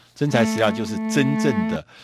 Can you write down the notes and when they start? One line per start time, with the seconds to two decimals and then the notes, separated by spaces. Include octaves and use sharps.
0.31 A3
0.88 A3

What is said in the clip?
真材实料就是真正的